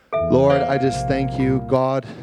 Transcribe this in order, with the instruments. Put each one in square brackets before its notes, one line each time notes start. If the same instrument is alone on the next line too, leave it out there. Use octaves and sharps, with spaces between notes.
[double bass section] E2 [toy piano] A4 E5
[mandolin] A#3 [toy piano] C5
[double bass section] A#1 C3
[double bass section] C2 A#2 [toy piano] F4